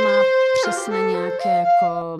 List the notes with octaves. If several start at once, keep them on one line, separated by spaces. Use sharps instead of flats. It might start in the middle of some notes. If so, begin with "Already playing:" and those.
Already playing: C5
F4
G4
A4
C5
F5
F5